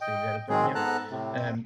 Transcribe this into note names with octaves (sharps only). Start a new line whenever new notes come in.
D#5 G5
D#3 F#3 G#3 C4 G#4
G#2 B3 A4 A5 A#5 F#6
A2 C3
C4